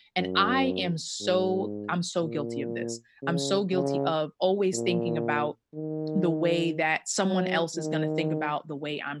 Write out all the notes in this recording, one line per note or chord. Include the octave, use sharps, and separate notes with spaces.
F#2
G#2
A#2
C#3
C#3
A#2
D#3
F#3
D#3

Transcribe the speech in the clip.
and i am so i'm so guilty of this. I'm so guilty of always thinking about the way that someone else is going to think about the way I'm